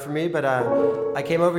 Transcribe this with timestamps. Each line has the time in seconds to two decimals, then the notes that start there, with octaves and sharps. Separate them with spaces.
0.60 A#4
0.66 C#4
0.72 C#5
0.78 A4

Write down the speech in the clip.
for me. But uh, I came over